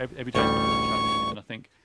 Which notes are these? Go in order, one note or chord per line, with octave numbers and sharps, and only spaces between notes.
A1 D2 G3 C#6